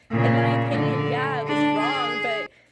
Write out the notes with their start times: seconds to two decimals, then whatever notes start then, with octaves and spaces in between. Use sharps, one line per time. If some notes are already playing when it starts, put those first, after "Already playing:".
0.10 A#2 C#3
0.71 D3
1.46 D4
1.79 G#4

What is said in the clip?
in my opinion, yeah, it was wrong, but